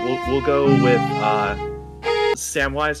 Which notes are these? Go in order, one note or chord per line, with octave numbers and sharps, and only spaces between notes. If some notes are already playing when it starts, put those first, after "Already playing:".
Already playing: F4
C3 D#3 G#3 C#4 G4
G#4
G#4 A#4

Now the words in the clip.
We'll we'll go with uh, Samwise.